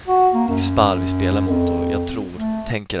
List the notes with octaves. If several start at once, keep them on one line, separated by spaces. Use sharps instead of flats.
F#4
A#3
F#2
F2
A3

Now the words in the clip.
det är Spar vi spelar mot och jag tror, tänker